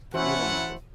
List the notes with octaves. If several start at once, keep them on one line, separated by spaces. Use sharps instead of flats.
E3 A3 C#4 E4 F#4 C5 E5 F#5